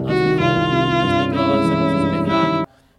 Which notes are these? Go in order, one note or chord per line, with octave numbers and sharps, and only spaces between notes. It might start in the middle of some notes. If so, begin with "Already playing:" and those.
Already playing: C2 C3
D#3 F#4
D#3
C2 F4
C2
C3
C3
G2
C#4
C#4 E4
G#3
E3
C#4
G2
C#4
G3 E4
D#3